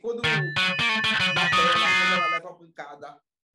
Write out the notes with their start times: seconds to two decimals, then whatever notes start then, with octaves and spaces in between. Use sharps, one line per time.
0.24 D#3 A6
0.57 F#3 D#7 F#7
0.80 A#3
0.89 A3 A6
1.04 A3
1.20 F#3 D#7 F#7
1.37 F3
1.53 F#3 D#6
1.76 A3
1.85 F#3 A6 C7 D#7 F#7
2.16 D#6